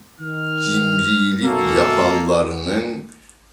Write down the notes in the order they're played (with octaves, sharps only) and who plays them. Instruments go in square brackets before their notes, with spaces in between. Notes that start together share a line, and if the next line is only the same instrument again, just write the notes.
[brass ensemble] D#3 [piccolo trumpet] F6
[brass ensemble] B1 F#2 [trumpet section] A#3 A4 [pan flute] F#4 [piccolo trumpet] E6